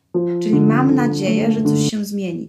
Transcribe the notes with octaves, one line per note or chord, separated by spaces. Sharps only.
F3
D3
D3
A3
D3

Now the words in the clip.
Czyli mam nadzieję, że coś się zmieni.